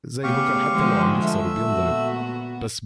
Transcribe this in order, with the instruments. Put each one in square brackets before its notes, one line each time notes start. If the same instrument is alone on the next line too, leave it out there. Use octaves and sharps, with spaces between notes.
[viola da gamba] C#3 A3 B3 [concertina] G4 F5 C#6
[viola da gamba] D3 F3 G#3
[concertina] A3 E5 E6
[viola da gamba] A#2 B3 F#4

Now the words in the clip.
زي هوكر حتى لو عم بيخسر وبينضرب؟ بس